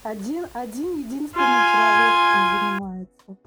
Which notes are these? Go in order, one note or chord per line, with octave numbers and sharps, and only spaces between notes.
F4 G#5